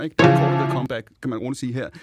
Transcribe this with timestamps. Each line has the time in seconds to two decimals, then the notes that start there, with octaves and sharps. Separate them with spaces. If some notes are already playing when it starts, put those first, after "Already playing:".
0.19 C#3 E3 F3 C#5